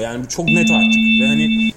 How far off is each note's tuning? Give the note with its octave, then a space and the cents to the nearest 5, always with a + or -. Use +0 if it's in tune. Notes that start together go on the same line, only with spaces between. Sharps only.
A3 +15